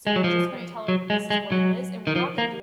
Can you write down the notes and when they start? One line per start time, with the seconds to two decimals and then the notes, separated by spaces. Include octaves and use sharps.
0.07 G#3
0.16 F#3
0.24 F3
0.88 F#3
1.10 G#3
1.30 G#3
1.52 F#3
2.07 D#3
2.16 F3
2.38 A#3